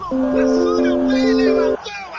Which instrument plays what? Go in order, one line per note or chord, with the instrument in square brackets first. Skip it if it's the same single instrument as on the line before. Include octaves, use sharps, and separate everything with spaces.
[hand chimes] C4 C5
D5
A4 C5
F4
C4 D5
C4
C5
A4
G4 D5
C5